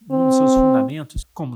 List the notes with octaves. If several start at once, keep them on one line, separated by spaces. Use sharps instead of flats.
C4